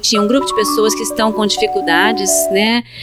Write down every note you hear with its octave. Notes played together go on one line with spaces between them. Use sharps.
D5 E6
F#4 B5
C#6
D4
D6
F#4 B5
D5
B5
F#4
D5 F#5
D4
F#5
F#4
D5 E5